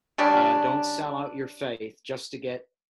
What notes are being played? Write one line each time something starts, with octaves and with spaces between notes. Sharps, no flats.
C#3 G3 C#4 D4